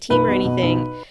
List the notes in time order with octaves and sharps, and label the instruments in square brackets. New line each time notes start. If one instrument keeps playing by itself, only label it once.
[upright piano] B1 B4
B2
B2
B1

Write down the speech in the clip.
team or anything.